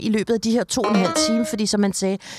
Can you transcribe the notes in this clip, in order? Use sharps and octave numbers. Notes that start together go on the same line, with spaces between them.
G#3
A#3
E4
D#4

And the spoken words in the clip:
i løbet af de her to og en halv time, fordi som han sagde,